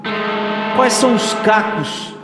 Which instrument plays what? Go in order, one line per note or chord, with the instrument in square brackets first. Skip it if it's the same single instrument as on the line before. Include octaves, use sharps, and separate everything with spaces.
[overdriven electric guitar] G#3 A3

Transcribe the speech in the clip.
Quais são os cacos?